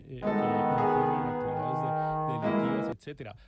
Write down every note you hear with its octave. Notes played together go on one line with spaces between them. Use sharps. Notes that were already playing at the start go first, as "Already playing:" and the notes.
D#3 G#3 B3 D#4 A4
G#4
D#3
E2 E3 G#3 A#3 E4